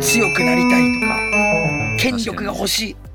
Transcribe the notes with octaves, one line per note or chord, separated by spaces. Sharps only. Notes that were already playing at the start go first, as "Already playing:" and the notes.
Already playing: C#3
E7
D7
B3 C#7
D7
A3 D7
D7
G#3 E7
E3
D3
A2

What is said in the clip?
強くなりたいとか、権力が欲しいっ